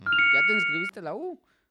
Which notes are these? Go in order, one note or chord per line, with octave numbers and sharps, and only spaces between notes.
F6
F7
C#7